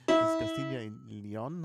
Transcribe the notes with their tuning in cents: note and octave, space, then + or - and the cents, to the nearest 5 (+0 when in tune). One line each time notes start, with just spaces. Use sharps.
E4 -25